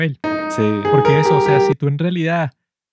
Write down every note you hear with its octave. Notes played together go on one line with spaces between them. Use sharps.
D#4
G#4
A#4
G4
G4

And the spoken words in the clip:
él. Sí. Porque eso, o sea, si tú en realidad,